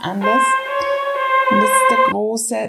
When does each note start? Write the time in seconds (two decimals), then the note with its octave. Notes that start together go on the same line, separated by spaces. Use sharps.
0.22 C5
0.70 C#5
1.18 C5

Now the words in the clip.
anders. Und das ist der große